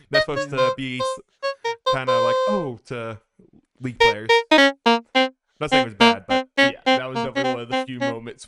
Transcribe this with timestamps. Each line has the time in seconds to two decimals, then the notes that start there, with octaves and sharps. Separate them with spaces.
0.15 D#5
0.36 C#5
0.58 C5
1.00 C5
1.44 C#5
1.65 A#4
1.87 C5
2.08 C5
4.01 A#4
4.29 A#4
4.51 D#4
4.58 C#4
4.86 A#3
5.15 C4
5.72 C4
6.01 A#3
6.30 C4
6.58 C#4
6.87 C4
7.15 A#3
7.36 C#4
7.44 C4
7.72 C4
8.01 C#4